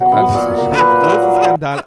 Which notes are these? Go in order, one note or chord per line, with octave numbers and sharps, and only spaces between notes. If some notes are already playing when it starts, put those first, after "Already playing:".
Already playing: B2 F#3
B3
A#2
A#3
A#2 B4
A#2
F#3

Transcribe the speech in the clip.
hat alles große, geschafft. der große Skandal